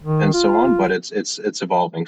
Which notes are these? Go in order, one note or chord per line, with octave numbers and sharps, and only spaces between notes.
D#3
F4